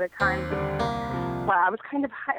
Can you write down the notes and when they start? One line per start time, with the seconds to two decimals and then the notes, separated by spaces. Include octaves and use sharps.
0.20 D#2 C4
0.50 D3 G3 D4
0.79 C2 A#3
1.10 C3 F3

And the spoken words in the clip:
a time. Well, I was kind of high.